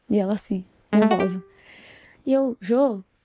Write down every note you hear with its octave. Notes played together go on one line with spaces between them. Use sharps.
G#3
A3
F#4
G4